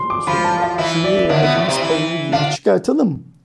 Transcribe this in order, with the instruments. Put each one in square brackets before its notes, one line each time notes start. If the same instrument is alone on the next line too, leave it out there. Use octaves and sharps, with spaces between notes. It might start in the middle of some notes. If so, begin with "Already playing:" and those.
Already playing: [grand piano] C6
D6
[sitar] F3 F4 [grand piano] B5
[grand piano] A5
F5
[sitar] E3 E4 [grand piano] E5
[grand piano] D5
[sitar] D3 D4 [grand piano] E5
[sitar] B2 B3
A2 A3
C3 C4
E3 E4
[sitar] D3 D4 [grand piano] F5